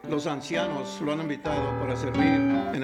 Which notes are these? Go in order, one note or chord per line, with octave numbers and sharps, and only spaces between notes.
D3
G3 D4
D#1 B4 G#5
C#4 G5
G2 F4